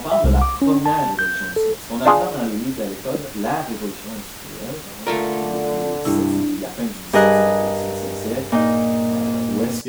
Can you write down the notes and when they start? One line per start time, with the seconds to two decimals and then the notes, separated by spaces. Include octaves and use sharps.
0.12 E5
0.24 C2
0.42 D6
0.62 C#4
0.86 A5
1.19 G6
1.56 A4
2.05 D4 F4 G#4 D5
5.07 D3 A3 F4 A#4
6.05 C2 G2 D4 E4
7.13 G2 G#4 A#4 D#5 F#6
8.52 A#2 D#4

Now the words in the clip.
parle de la première révolution industrielle, ce qu'on apprend dans les livres à l'école, la révolution industrielle, Uh-huh. de, du 17e du- la fin du 17e, du 18e siècle, euh, où est-ce